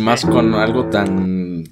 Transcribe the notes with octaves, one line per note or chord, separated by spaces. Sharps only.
E2 A2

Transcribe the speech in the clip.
más con algo tan.